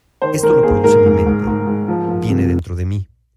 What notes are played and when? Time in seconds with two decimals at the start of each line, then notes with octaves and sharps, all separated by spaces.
0.22 D#3 C5
0.43 D#3 A#4
0.63 A#3 G#4
0.84 G#2 A#4
1.05 G#2
1.26 G#2
1.47 G#2
1.67 G#2
1.88 F3
2.08 F3
2.29 C3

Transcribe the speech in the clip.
esto lo produce mi mente, viene dentro de mí,